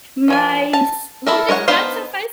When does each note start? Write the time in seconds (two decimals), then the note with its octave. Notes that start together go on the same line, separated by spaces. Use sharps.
0.28 D#3 F3 G#5
0.73 A5
1.27 E4 A4 A#4
1.49 G#3 A#4 C#5 F#5
1.68 B3 D4 D#4 C5 F5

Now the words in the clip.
Mas longevidade só faz